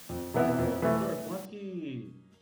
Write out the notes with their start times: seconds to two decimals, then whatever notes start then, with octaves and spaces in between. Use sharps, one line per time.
0.09 F2
0.34 C3 E3 B3 E4
0.58 F2
0.82 E3 A3